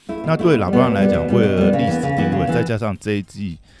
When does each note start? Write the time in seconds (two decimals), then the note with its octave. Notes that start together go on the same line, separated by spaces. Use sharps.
0.09 A3 E4
0.24 B2
0.39 A3 E4
0.54 B2
0.68 G3
0.73 B3
0.84 B2
0.98 G3 B3
1.14 B2
1.28 G3 B3
1.43 B2
1.57 G3 B3
1.73 C#3
1.87 E3 B3
2.03 C#3
2.18 E3 B3
2.32 C#3
2.47 E3 B3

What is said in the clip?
那对拉布朗来讲，为了历史定位，再加上这一季，